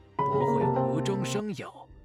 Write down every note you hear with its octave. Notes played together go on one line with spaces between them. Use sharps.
C#3 B5
C#3
A#5
A#3
C3 A5
C4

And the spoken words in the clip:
不会无中生有，